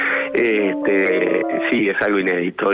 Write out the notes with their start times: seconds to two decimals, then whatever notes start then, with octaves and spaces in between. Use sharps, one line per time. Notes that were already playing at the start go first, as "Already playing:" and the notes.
Already playing: C#4 B4
0.12 C5 D5
0.50 C#4
0.59 D4 C#5 D#5
0.82 C5 D5
1.06 E4 C#5 D#5
1.28 C#5 D#5
1.43 F5
1.52 D5 E5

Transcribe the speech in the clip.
este, sí, es algo inédito.